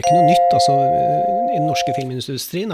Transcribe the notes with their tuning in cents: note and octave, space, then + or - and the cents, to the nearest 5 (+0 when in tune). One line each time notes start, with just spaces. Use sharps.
C5 +0 F5 +0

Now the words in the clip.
jo ikke noe nytt. altså Den norske filmindustrien